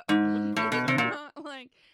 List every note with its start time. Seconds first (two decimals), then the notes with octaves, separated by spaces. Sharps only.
0.09 G#2
0.56 A2
0.72 B2
0.88 C3
0.98 A#2